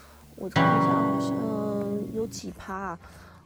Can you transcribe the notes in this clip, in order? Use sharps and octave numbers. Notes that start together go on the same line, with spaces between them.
A#2 C#3 E3 F#3 G3 F#4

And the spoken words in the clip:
我看一下，好像、呃、有几趴、啊。